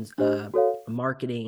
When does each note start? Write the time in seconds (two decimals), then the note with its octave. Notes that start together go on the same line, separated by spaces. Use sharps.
0.18 D4 G4 C5 D#5
0.54 F#4 A4 C#5 F5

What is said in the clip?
uh, a marketing